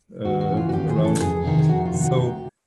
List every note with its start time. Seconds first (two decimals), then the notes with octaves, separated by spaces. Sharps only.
0.24 D#2 F#4
0.41 F#4
0.49 C#3 E3
0.57 F4
0.69 F#4
0.72 D#2 G4
0.89 G#4
0.96 C#3 E3
1.05 A4
1.20 F2 G#4
1.44 C3 D#3 G#4
1.68 F2 F#4
1.85 F4
1.93 C3 D#3
2.01 F#4
2.17 D2 G4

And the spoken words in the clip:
uh, around it. So,